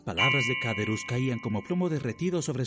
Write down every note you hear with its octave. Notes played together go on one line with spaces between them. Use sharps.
C6 B6 C#7 D7 F7 F#7